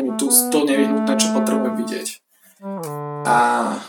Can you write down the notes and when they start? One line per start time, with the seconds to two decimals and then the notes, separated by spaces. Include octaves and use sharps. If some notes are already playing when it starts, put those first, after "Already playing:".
0.09 A3
0.25 B3
0.73 A3
2.62 G3
2.79 E3
2.85 D3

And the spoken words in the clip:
mi tu to nevyhnutné, čo potrebujem vidieť. A